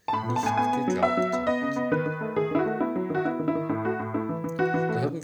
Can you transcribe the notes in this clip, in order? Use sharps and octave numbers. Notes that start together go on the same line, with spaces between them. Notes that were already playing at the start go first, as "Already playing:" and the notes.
A5
A2 B5
B3
A5
A2 G#5
B3 G#5
B3
F#3
B3 E5
F#3
B3
B3 D#5
C#3
B3
D#3 B4
D#3
A3
D#3 G#4
D#3 E4
F#4
A3
B3 E4
F#3
D#3 F#4
B3 E4
D#3
E4
D#3
A2 E4
A3 F#4
A2
A3 E4
E3
E3
E3 F#4
E3
A3